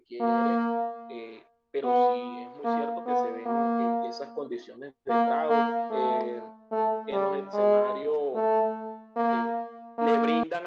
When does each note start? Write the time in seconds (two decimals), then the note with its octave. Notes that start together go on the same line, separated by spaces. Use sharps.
0.20 A#3
1.84 B3
2.64 A#3
3.05 B3
3.46 A#3
5.09 A#3
5.50 A#3
5.90 A3
6.72 A3
7.12 G3
7.53 G#3
8.35 A3
9.16 A#3
9.98 A#3